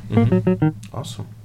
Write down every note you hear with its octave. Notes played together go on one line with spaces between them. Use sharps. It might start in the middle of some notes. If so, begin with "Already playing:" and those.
A#3
F#3
F#3
D#3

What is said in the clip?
Mm-hmm. Awesome.